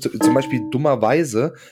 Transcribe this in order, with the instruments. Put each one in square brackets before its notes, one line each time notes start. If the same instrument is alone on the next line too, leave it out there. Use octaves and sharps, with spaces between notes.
[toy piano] D#4 D5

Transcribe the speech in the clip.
Zum Beispiel dummerweise